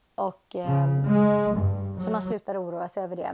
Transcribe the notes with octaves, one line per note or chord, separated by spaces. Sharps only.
C#3
G#3
G2
F#3